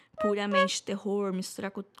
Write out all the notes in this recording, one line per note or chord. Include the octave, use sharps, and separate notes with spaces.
D#5
C#5